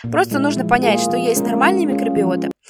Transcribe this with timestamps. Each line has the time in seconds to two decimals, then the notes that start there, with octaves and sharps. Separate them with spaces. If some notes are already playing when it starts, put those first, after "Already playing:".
0.04 A#2
0.31 G#3 E4
0.57 F3
0.83 A#3 F4 G#4
1.10 F3
1.36 G#3 C#4 F4 A#4
1.63 G#3
1.89 C#4 F4 G#4
2.16 F3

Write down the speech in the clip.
Просто нужно понять, что есть нормальная микробиота,